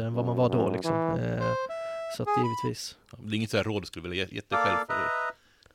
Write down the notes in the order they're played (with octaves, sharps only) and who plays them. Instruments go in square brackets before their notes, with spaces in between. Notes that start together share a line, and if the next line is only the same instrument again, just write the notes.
[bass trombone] F#2
F#2
E3
[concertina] C5
E5
G#4
B5
A#3 A4 D5 F5 D6
B4 D#5 E5 A#5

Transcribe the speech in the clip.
än vad man var då liksom. Så att givetvis. Det är inget så här råd du skulle vilja ge dig själv för